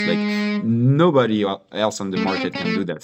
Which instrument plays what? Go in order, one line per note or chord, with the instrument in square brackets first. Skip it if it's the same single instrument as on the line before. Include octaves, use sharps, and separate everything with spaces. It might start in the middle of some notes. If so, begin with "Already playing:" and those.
Already playing: [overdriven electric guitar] G#3
A3
C#4
C4
C#4
A3